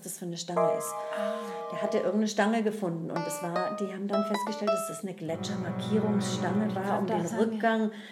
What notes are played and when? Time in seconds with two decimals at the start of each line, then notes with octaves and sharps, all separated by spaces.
0.56 A#4 D#5 E5 G#5 C6 D6
3.16 D4
3.56 D#5
4.13 E5
4.34 B5
4.47 D4
4.67 E5
5.25 G#2 B2 F#3 G3